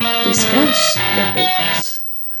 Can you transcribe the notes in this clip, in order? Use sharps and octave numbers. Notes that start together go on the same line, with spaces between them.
A#3 F5
E2 A3
D#5 E5
A#2 G3
F#4
E3 G3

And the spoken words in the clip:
discuss the books